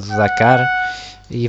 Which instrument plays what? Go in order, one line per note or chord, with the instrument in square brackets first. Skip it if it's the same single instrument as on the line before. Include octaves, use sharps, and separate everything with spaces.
[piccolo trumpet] F#5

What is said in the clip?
do Dakar e